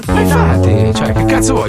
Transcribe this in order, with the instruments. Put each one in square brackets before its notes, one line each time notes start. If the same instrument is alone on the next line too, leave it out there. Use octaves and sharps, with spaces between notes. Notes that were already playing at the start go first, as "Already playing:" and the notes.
[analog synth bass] F#2
E2
F#2
A2
A2
A2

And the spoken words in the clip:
Sì, Ma esatto. infatti, cioè, che cazzo vuoi?